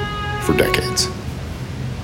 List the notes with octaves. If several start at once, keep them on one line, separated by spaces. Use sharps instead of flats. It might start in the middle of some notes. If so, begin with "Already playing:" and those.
Already playing: G#4
F#4